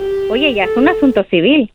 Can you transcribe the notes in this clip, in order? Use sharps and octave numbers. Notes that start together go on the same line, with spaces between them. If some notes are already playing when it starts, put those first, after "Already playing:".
Already playing: G4
A4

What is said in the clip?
oye, ya es un asunto civil.